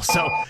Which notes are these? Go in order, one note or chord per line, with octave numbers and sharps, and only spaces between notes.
A5